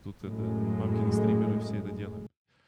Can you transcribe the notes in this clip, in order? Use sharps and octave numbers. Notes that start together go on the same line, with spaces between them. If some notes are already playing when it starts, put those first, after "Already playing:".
F#2 A2 G#3